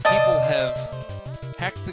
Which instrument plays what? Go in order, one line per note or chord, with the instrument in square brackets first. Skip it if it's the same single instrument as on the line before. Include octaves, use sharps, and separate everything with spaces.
[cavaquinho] D5 D#5 A5 D#6